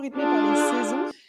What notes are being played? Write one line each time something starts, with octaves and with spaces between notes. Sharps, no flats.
D4 F4 G#4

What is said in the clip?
rythmé par les saisons.